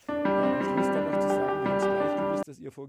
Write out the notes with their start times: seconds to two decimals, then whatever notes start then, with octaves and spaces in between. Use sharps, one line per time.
0.08 D4
0.25 G3
0.43 C4
0.60 G3
0.77 G3
0.95 D4
1.13 G3
1.30 G4
1.48 G4
1.66 G3
1.82 G4
2.00 D4
2.18 G3